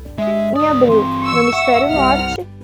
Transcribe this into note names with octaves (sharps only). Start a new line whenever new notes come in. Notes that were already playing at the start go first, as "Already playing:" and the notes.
G#3 E5
C#2 D5 D#6
E3 C4 C6
C#6 E6
E5 F#5
C2 F6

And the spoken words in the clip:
Em abril, no hemisfério norte,